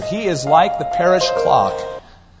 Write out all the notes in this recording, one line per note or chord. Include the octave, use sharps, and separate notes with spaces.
D#5
F5
F5
D#5
C5
A#4